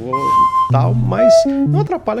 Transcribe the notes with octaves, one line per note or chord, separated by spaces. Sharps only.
C6
B2
E5
C#4
D3